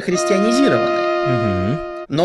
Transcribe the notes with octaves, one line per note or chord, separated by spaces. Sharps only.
F4 D#5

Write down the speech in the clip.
христианизированы. Угу. Но